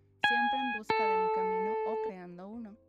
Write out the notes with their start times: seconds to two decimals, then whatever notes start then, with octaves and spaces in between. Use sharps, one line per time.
0.24 G#5
0.90 A4